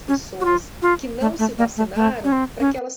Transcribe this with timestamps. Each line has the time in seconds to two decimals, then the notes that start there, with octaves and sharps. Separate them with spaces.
0.08 C#4
0.40 F#4
0.45 F4
0.82 F4
1.21 A3
1.39 A3
1.58 A#3
1.77 A3
1.96 A3
2.24 C#4
2.32 C4
2.60 C#4